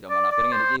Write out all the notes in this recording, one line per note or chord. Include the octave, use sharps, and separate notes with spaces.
D5
D5
C5